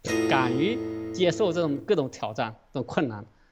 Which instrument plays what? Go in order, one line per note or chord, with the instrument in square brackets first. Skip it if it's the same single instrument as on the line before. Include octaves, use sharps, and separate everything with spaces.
[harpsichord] F2 A2 B3 A#5 D#6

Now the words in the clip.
敢于接受这种各种挑战、这种困难，